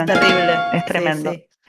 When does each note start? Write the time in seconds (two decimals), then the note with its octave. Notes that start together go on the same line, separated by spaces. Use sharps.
0.08 G#5
0.15 F5
0.22 C#6
0.29 F5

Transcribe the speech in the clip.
Es, terrible. Es tremendo.